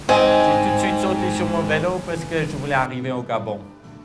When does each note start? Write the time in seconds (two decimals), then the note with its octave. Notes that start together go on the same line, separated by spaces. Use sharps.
0.09 G#2 C4 D#5 G#5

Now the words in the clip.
J'ai tout de suite sauté sur mon vélo parce que je voulais arriver au Gabon.